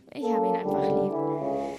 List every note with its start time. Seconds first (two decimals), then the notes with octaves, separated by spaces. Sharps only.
0.22 A#3 C#4 A4
0.62 C#2 D3 G3
1.10 D3 E3
1.39 C#2 C#3